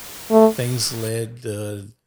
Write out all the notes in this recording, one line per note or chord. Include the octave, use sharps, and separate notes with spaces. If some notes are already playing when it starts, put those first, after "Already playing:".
A3